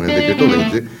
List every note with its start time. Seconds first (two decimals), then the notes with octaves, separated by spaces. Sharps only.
0.09 D4
0.39 C4
0.48 B3
0.59 A3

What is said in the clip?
nel decreto legge